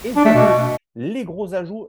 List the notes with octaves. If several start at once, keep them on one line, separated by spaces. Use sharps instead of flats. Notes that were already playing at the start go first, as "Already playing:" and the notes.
D4
A3
B2